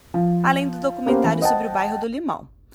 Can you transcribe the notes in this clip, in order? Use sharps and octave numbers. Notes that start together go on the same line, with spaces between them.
F3
A#3 B3 C#4 G4 C5 F5
E3
C5 D#5 F#5 G5 A5